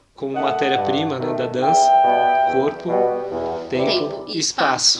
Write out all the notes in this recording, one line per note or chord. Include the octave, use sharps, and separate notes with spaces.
D#3 A3 D#5 F#5
G2
D#3 A3
E2 E5 G5
B2 G3 B3
E2
B2 G3 B3
E2
C3 E3 G3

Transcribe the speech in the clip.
como matéria-prima né, da dança, corpo, tempo, tempo e espaço.